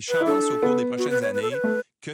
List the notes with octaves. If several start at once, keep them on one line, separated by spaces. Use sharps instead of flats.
B4
E4
D4 A4
B3
F#4
B4
C#5
B4
A4
C#5
B4
A3